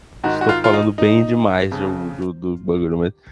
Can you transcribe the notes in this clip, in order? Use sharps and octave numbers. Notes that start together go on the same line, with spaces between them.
G#2 D#3 F#4
F#4
F4
F4
D#4
D#4
F2 C#3